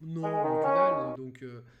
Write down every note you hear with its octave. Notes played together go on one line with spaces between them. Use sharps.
G#3
D#3
C#4
D#2